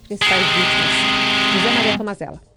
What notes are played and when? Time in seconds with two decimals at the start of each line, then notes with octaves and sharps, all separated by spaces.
0.22 C3 G#3